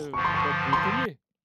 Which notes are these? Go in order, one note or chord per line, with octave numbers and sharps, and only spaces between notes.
G2 D3 F3 C#6
C6
C#6
C6